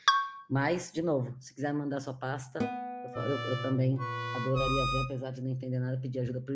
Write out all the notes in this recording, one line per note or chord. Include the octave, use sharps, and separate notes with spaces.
C#6 G6
B3
A#2 D5 E6
B4 C#6
G1 D#6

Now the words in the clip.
Mas, de novo, se quiser mandar sua pasta, eu, eu, eu também adoraria ver, apesar de não entender nada, pedir ajuda para o